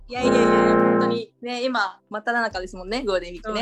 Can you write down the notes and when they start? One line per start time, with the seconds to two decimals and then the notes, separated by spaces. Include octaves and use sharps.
0.21 A#2 F3 G#3 C4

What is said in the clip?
いやいやいやいや、本当にね、今、真っ只中ですもんね、ゴールデンウィークね。